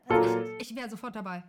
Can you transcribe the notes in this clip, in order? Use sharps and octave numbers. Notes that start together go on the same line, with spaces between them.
A#2 F#3 A#3 F4 A4